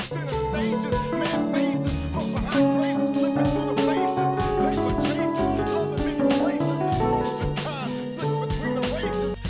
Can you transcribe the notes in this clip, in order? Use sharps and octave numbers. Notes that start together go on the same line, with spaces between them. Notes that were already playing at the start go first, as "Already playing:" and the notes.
D3 B4
A4
F#3 A3
B4
D3 B4
E4
F#3 A3 D4
C#4
D3
F#3 A3
C#3 C#4
C#4
G#3 C#4 D4
C#4
C#3 D4
G#4
G#3 C#4 A4
F#4
C#3 F#4
G#4
G#3 C#4 F#4
E4
C#3 D4
E4
G#3 C#4 F#4
G#4
D3
D4
G#3 B3 C#4
D4
D3 E4
F#4
G#3 B3 A4
B4
D3
G#3 B3
D3 A4
G#3 B3
F#3 G#4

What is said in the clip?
Center stages, mad phases from behind the faces. Paper chases, love in many places. Pros and cons, flicks between the races.